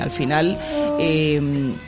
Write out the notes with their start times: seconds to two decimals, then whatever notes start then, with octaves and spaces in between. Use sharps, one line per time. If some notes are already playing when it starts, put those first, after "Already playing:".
Already playing: F4
0.29 D#4
0.71 D4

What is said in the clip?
Al final, eh,